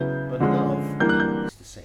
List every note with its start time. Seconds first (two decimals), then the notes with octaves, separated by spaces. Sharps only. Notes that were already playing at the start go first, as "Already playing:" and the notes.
Already playing: C#3 F#3 B3 E4 G6
0.40 D3 F3 G#3 C#4
1.00 E3 G3 A#3 D4 G6
1.09 F#6
1.20 G6